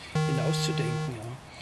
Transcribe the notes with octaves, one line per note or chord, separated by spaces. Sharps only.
D#3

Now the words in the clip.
hinauszudenken. Ja.